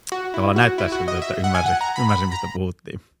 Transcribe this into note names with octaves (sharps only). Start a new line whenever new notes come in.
F#4
E4
F#4
E4
F#4
D#5
E5
F#5
G#5
F#5
A#5
B5
B5
A#5